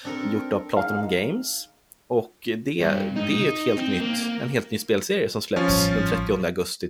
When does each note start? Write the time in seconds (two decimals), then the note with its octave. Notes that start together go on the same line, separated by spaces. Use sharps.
0.05 C4 D4 A4 A#4
0.77 G#3 D#4 F5
2.80 G2
3.16 D#4
3.77 C4
4.01 A#3
5.56 F3 C#4 F4
5.68 A1 G2